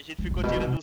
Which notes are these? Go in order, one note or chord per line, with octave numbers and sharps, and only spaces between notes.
F2
A2
B2
C3